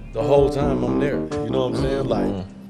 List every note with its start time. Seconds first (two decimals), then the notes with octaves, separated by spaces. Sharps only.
0.20 D3
0.61 B1
0.87 C2
1.12 D#2
1.31 D3
1.49 C2
1.68 A1
2.15 G1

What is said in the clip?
the whole time I'm there. You know what I'm mm-hmm. saying? Like, mm-hmm.